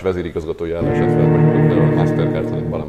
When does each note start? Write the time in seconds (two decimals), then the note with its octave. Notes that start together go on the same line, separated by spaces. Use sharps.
0.81 A#2 D3 D#3